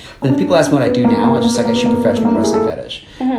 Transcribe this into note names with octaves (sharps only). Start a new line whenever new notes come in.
C#4
D4
C#4
B3
A#3
B3
A#3
B3
A#3
B3
A#3
B3
A#3
A3
A#3
E4
G#4
A4